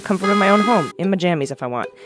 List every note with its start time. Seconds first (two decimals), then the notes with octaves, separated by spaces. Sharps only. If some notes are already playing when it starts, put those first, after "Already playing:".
0.24 G#4